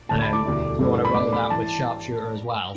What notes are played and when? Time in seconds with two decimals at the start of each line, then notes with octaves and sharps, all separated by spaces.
0.09 D2 D3 A3 A5
0.22 B5
0.33 D6
0.45 E1 D2 D3 G3 E4
0.79 G2 E3 A3 D4
1.05 B5
1.14 A2 A3 D4 D6
1.33 B5
1.50 E3 A5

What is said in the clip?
Um, you want to roll that with sharpshooter as well?